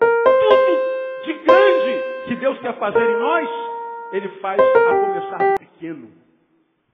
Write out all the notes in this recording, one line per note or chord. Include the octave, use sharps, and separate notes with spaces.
A#4
C5
C5
C5
A#4
C5
A#4
G4
G4